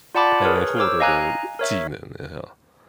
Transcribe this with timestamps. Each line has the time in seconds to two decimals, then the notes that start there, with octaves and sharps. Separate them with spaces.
0.15 F4 D5 F#5 A5 B5 D6
0.42 G#4 A#4 B4 C#5
0.77 A#4 C5 C#5 D6 E6
1.00 D#5 F5 G#5 A#5 F#6
1.59 A#4 C#5 E5